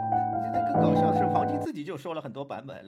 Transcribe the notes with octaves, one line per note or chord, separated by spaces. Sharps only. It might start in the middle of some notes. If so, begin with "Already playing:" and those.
Already playing: A2 G5
F#5
F5
F5
G#2 E3 A3 D4 F#5
G5
F#5
F#5